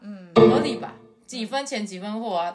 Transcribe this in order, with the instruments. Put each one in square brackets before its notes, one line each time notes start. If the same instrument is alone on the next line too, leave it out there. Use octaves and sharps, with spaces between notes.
[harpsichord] C#2 A#2 D3 A3 D5 A#5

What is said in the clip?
嗯，合理吧？几分钱几分货啊？